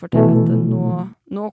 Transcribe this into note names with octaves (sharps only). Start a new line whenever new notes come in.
B2 E3 A3